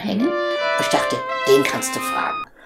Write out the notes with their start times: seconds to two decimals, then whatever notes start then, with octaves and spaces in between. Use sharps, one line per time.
0.21 F4 D5
0.59 B4 E5
0.97 C5
1.28 E5
1.68 C4
2.00 D#6